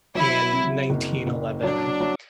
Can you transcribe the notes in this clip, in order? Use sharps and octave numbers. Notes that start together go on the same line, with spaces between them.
F#3 E4
C3
F#1
F#1
F#3 D4
F#3